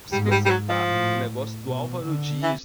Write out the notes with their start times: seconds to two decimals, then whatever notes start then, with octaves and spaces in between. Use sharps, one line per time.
0.12 G#2 G3
0.26 G#3
0.31 G3
0.46 G3
0.50 F#3
0.69 F3
0.89 A2
1.65 B2
2.03 D3
2.43 E3